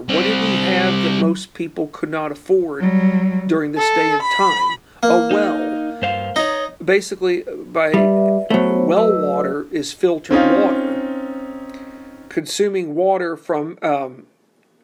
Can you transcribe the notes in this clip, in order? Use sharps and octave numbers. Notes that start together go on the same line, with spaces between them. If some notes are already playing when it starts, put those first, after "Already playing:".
G3 C4
F#3 G3
A4
B5
A#3
D#4
G2 C5 F5
D#4 C#5 D#5
G3 B4 D5 E5
F#3 A3 B3 C5 C#5
B4 D#5 E6
C4 C#4 D#4 F4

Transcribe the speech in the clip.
What did he have that most people could not afford during this day and time? A well. Basically, by well water is filtered water. Consuming water from um,